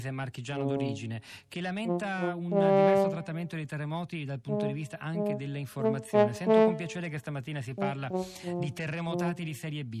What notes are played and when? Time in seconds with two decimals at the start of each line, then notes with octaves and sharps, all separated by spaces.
0.55 C#3
1.86 F3
2.19 F3
2.52 G3
4.49 G#3
5.15 G#3
5.80 A3
6.13 G#3
6.47 A3
7.78 G3
8.11 F#3
8.44 F3
9.09 F3